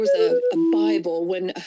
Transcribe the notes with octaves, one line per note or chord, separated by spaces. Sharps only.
C#5
A4
B4
B4
E4